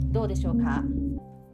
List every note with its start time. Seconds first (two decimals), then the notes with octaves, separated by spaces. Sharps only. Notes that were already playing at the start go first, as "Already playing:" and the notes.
Already playing: C#2 C3
0.46 B3
0.53 A#3
0.76 C#4
0.97 C#4